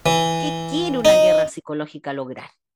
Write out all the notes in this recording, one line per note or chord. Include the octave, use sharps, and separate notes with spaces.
E3
D#4